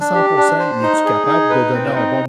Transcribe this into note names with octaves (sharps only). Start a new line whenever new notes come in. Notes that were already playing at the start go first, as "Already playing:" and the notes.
Already playing: D4
G4
D4
C5
D#4
G#4
D#4
B4
C4
D#4